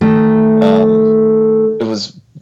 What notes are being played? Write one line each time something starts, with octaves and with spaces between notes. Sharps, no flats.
D#3 A3